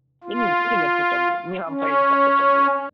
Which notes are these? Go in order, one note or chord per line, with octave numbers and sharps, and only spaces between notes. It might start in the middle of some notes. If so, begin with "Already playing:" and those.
F4
C#4